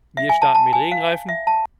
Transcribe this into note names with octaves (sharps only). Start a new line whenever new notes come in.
E5
G#5
A5
A5
G#5
F5
E5
A5